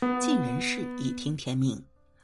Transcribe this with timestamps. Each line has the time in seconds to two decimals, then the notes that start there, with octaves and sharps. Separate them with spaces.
0.02 B3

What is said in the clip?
：“尽人事，以听天命。”